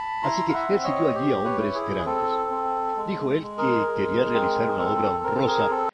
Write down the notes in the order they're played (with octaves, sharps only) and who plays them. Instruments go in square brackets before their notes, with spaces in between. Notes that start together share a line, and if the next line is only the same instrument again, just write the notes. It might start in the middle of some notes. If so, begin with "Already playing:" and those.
Already playing: [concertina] A5 B5
E4 A#5 C6
F5
E5 F#5
C4
C#5 D#5
G4
B4 C#5
E4
G#4
G#4
C4 A4
C4
G#3
G#3
G#4 A#4
G#3
C4
G#4
C4 A4
C4 A#4
A4
G#4 A#4
C4 A4